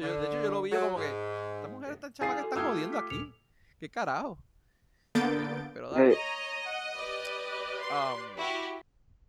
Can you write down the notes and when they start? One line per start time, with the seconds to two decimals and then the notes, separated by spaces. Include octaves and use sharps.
0.02 D3
0.72 F#3
0.97 G#2
2.21 G3 E4 G#4 F5 G#5 D#6 A6 C7
2.43 F#4 A4
2.55 A3 F4 G4 D#6 E6 G#6
2.92 D6 F6 B6
3.10 D#1 C#7 F7
5.15 D3 A#3 B3 G6 A6 D7
6.11 C#5 D#5 A#5
6.65 F#5
6.95 G4 B4 D5
7.81 C6
8.38 E4 F#4 G4